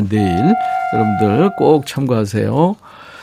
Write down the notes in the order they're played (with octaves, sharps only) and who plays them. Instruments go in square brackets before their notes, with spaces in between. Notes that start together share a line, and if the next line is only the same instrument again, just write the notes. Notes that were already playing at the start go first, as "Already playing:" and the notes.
[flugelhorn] F5 [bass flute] F#5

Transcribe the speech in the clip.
내일 여러분들 꼭 참고하세요.